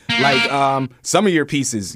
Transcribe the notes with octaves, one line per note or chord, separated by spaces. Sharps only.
A#3
A3
A#3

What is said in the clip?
like um, some of your pieces.